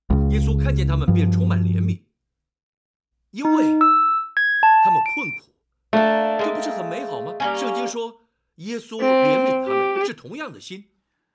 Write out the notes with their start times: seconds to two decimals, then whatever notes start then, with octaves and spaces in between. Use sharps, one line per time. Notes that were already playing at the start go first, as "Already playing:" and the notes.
0.10 C#2 C#3
1.08 G2 F3
3.45 D#4
3.81 E6
4.37 G#6
4.63 A5
5.06 D7
5.93 A3 A#3 D4
6.39 G#3 A#3
7.40 G3 A#3 C#4
9.01 C4
9.68 G4